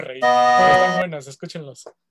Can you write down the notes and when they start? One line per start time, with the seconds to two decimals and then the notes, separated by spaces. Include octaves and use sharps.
0.22 B3 D#5
0.58 F#3